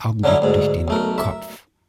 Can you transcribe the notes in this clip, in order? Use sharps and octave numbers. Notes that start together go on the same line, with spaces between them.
D3 F#3 C#4 D#4 E4
D2 G#2
B1 A3 A#4
E5